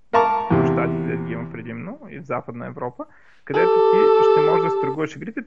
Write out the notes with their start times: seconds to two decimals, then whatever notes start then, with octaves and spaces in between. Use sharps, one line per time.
0.13 A#4 F5 A5 A#5 C#6 D6
0.51 E2 C3
3.53 G4 A4